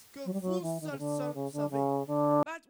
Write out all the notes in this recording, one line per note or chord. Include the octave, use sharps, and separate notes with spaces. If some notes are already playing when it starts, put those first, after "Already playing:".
F#3
G3
F#3
E3
D#3
C#3
D3
C#3
D3
C#3
D3